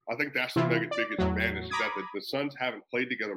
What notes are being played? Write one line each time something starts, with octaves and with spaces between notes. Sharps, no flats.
C3 E3 E4 F4
D5
E2 A2 F#3
A#5 B5 D6 D#6 G#6